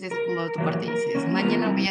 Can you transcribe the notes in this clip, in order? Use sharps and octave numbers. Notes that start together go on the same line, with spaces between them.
A#4
E3 F#3 A#3
A#4
A#3 C#4
E3 B3 F4 A#4 B4 A#5
G3 C4 E4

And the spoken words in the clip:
desacomodado tu cuarto y dices, mañana voy a